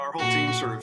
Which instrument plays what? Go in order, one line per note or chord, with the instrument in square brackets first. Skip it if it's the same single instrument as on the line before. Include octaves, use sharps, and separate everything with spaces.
[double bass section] A#2 [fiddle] F#4